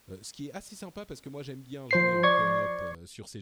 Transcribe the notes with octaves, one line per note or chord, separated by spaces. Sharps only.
F3 C5 C7
D5 C#6 G#6